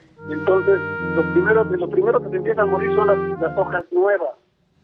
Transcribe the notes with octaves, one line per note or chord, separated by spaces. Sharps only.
G2 D#3 A#4
F2 D#3
D2 D3 F3 G#4
F2 D#3 G4
D#2 D3 F3 F4